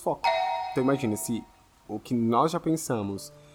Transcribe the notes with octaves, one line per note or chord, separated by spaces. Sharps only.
E5 F#5 G5 A#5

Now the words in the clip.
foco. Então imagina, se o que nós já pensamos,